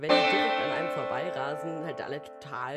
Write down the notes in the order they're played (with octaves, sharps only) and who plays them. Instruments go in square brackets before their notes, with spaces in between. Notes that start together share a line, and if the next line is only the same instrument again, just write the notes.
[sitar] A3 C4 D4